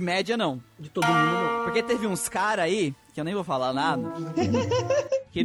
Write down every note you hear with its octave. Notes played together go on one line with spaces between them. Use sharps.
A#3
C#4
E3
E4
D#3
G2
A#2
F4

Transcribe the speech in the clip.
média, não. De todo mundo, não. Porque teve uns caras aí, que eu nem vou falar nada, que